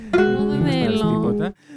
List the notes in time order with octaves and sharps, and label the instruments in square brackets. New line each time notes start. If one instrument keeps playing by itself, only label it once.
[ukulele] F4
[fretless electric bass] G#3 [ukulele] F#4
[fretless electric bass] G#3
E3
G#3
E3
G#3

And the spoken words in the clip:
Εγώ Μ- δεν Μη μας πάρεις θέλω. τίποτα.